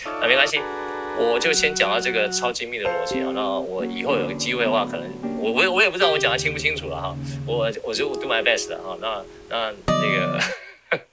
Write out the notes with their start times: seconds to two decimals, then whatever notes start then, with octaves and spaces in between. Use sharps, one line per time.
0.05 D#4 F4 A4 C#5 D5 E5
0.56 D4 F#4 G#4 A4 B4 A#5
1.44 F#3 F#4
2.85 A4 C5 F5
3.11 C4 G4
3.78 F#3 A#3 C#4 F#4
4.09 E2 D3 A#3 C#4 D4 C6
4.62 A2 F#3 B3 A#5
5.23 A#3 C#4 D4 G4 A#4
6.02 D#2 C#3 G4
7.96 E4 F#4 G#4
9.88 D3 F3 F#3 B3 D5 D#5